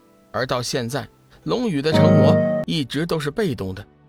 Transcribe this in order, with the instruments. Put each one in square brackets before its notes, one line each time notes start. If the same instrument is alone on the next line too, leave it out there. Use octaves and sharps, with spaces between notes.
[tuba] G#2 [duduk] D#3 [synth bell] F#3 A#3 C#5 [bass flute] D#5